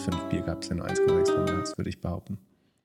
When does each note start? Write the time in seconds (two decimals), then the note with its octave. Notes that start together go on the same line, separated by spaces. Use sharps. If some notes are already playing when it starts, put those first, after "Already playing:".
Already playing: G2 C#4
0.12 E4
0.89 G4
1.08 E4
1.28 D#4
1.47 D#4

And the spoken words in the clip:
fünf Bier gehabt, wenn du 1,6 Promille hast, würde ich behaupten.